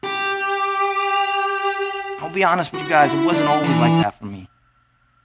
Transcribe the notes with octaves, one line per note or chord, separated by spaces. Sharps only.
G4
F#4
E4
D4
E3